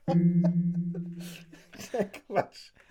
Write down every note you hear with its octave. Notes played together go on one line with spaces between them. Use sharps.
E3 F3